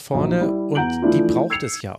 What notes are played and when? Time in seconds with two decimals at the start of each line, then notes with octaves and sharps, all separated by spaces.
0.12 A#1 F#3 D#4
0.41 G3 E4
0.75 E2 F#5 A#5 G6 D7 F#7
1.02 E3 F3 A3 D4 E4 F4
1.50 E6 G#6 C7 C#7 F7